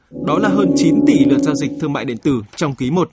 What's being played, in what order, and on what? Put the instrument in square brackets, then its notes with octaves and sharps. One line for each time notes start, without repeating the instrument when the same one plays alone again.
[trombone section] D2 E3 B3 C#4 D4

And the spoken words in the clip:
đó là hơn 9 tỷ lượt giao dịch thương mại điện tử trong quý 1